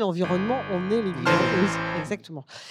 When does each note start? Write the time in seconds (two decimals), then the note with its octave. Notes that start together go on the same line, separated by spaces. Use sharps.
0.24 G1
1.25 A1 E3 C5 A5 C6 F6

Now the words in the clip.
l'environnement, on est les vivants. aussi. exactement.